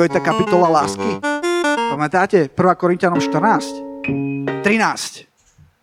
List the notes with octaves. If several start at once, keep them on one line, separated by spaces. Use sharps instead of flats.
C#3
A3
G#3
E3
G2
G2
D4
F4
D4
A#3
C#4 A4 A#4
C#3 D#7
G4 A#4 D#5